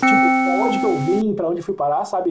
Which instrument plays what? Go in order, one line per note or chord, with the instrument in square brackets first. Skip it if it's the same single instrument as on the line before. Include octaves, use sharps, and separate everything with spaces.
[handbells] C4 E6 C#7